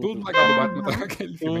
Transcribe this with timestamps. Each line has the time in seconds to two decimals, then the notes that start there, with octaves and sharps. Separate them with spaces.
0.34 C5